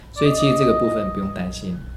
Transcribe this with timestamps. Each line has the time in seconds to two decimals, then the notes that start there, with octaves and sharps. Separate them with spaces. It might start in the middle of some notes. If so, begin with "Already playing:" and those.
0.17 D5
0.26 D#5